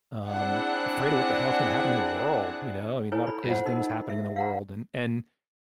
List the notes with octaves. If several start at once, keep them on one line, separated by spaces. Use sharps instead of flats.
C4 D4 E4 G#4 F#5
E4 A4 B4 C#5 G#5
B5
F4 C5 F#5
D#4 F#4 A#4 D#5
E5
F5 F#5 A#5